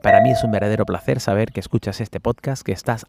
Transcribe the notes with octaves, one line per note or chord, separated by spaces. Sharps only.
E5 F5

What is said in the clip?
para mí es un verdadero placer saber que escuchas este podcast, que estás